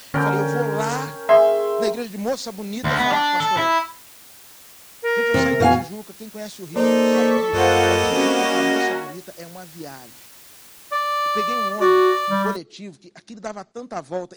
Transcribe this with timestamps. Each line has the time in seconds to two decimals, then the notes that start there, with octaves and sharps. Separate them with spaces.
0.14 D3 C#4 A#4 G5
1.29 G#4 E5 C6
2.84 D2
2.98 B3
3.12 D4
3.40 A4
3.57 E4
5.03 A#4
5.34 C3
5.60 B2 F5 G#5
6.76 A#3 D#4 A4 C5 D5
7.11 C#6 B6
7.53 F#2 G3 A#3 F4 C5 D#5 F#5 C#6
8.11 C4 C#4 F#4
8.43 A#5
10.91 D5
11.81 F#4 D5
12.30 G3